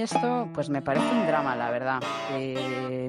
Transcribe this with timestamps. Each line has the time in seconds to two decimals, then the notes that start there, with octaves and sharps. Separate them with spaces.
0.11 E3 G#5
0.95 F#2 D#3 A#3 D4
2.01 A2 C#3 G3
2.55 C4 D4 G4